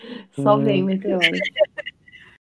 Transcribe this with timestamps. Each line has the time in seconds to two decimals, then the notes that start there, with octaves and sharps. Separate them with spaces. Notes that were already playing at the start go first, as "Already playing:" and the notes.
0.38 C#3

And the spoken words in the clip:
Só vem meteoro.